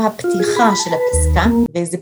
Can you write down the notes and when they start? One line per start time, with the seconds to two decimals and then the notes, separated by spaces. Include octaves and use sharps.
0.24 F4
0.40 G#4
0.56 B5
0.79 A5
0.92 B4
1.13 D#2
1.45 A#3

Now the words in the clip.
הפתיחה של הפסקה, וזו